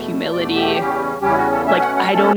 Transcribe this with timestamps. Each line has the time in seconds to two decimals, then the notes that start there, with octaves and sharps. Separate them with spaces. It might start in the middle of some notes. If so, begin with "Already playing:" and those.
Already playing: E2 B2 A3
0.32 E2 B2 A3 D5
0.54 G4
0.77 E2 C#3 G3 C#4
1.22 E2 C#3 G3 C#4 G4
1.30 E4
1.37 F#4
1.52 A4
1.67 B2 A3 C#4 E5
1.81 F#5
1.96 F#5
2.11 B2 A3 C#4 A4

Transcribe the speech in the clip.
humility like I don't